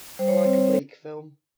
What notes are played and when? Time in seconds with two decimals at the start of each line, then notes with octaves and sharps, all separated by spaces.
0.19 G3 C5
0.28 C#5
0.38 C5
0.45 C4